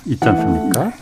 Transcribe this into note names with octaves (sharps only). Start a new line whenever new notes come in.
E3 F#5
A3